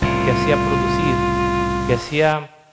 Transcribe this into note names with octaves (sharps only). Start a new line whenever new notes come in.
C2 A2 C#3 F4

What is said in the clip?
que hacía producir, que hacía